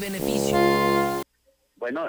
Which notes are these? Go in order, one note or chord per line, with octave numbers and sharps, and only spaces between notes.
C#2
F4